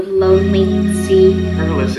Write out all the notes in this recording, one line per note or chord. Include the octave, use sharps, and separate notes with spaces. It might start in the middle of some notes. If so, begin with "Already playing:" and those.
F2 G#3 F#4 D#5 A#6